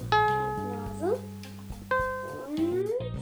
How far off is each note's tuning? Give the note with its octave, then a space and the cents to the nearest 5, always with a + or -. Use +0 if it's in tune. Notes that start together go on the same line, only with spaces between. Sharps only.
G#4 +35
C5 -25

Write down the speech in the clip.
mit Nase. Und.